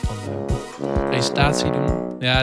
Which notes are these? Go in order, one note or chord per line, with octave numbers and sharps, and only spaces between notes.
C#2
C#2
B1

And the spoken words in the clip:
van boekpresentatie doen. Ja,